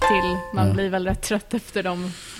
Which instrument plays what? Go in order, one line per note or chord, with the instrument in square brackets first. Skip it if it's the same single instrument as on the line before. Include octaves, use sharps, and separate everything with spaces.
[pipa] C5 A5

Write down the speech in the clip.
till, man Ja. blir väl rätt trött efter dem.